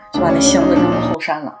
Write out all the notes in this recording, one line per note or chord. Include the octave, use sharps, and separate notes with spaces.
D2 C#3 F#3 D4
C#4
D4
D#4
A#1 A#2 F#3 D4
D#4